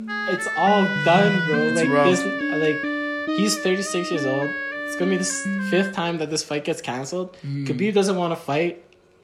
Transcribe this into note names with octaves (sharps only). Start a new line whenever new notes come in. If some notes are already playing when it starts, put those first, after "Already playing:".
Already playing: A3
G#4
A4
G3 B4
D3
F3
E3
A#3 C5
C4 C#5
C#4 D5
D4 C#5
D4 D5
D#4 D#5
D5
D#5
D4 D5
C#5
D5
C#4 D5
C#5
G3
C5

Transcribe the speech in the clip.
it's all done, bro. It's like rough. this, like he's 36 years old. It's gonna be the fifth time that this fight gets canceled. Mm. Khabib doesn't want to fight.